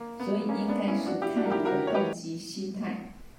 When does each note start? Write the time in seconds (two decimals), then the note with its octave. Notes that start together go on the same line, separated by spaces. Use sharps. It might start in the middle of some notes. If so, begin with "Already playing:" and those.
Already playing: A#3
0.20 B3
0.49 A#3 C#4
0.68 B3 D4
0.88 C#4 E4
1.06 D4 F#4
1.22 E4 G4
1.36 D4 F#4
1.46 A#4
1.50 E4 G4
1.65 F#4 A#4
1.87 C#5
1.94 G4 B4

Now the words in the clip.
所以应该是看你的动机、心态